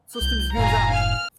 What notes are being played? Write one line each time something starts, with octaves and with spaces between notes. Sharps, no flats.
C2 G6
F#1 A2 F5 G#5 A#5
F6